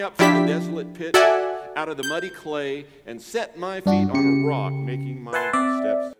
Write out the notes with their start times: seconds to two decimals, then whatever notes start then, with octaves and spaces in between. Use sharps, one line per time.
0.19 F3 D4 E4 G4 D5 B6
1.14 F#4 A4 D5 E5 F#5 G#5
2.03 G6
3.86 G2 D4 F#4
4.14 C#3 G4 C#7
5.33 B4 E5 F#5 G#5 A5 C6
5.53 C4 D5 E5